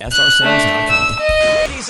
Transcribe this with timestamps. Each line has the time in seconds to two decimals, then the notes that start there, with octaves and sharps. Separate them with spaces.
0.12 F#6
0.43 A3 D4
0.90 E6
1.20 D#5